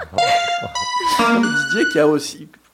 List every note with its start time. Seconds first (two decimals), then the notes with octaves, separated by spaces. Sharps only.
0.18 F5
0.75 B5
1.19 A#3
1.43 F#6